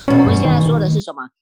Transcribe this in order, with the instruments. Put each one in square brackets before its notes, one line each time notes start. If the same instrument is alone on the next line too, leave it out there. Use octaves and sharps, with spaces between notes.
[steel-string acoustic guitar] E2 B2 [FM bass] C#4
[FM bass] G2
D#3
D#3